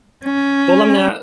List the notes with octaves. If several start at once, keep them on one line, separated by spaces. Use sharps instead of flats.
C#4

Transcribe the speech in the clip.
podľa mňa